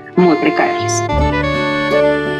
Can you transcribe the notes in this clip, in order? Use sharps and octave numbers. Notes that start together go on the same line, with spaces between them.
F4
D4
A4
B4
C#5
D4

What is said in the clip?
muy precarias.